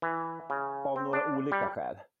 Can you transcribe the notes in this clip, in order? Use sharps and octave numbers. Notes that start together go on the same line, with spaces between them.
E3
C#3
C4
D4
G3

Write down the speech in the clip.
av några olika skäl.